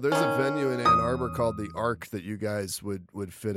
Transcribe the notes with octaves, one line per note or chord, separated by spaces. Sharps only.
D#3 C#4
E2 D#6